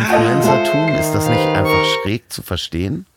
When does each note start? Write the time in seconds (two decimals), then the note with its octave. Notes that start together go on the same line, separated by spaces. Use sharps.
0.10 F4 A4 D#5 F#5
0.44 G#3 A4 C5 E5
0.88 D#3 C7
1.25 G4 B4 C5 F5
1.66 A#4 C#6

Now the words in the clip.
Influencertum, ist das nicht einfach schräg zu verstehen?